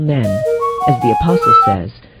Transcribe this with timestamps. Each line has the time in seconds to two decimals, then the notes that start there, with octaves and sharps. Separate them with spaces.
0.24 D#5
0.45 A#4
0.61 C#6
0.80 F#5
1.01 G#5
1.28 A#4
1.42 E6
1.62 G5